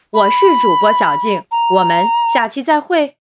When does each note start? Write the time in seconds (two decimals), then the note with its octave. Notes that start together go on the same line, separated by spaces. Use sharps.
0.14 B5
1.52 A#5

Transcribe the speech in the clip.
我是主播小静，我们下期再会。